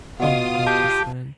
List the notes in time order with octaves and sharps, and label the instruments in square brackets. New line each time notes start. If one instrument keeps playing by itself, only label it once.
[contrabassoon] B2 [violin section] F4 F5 D#6 [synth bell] D#5 F#5
[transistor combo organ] G4 [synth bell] A5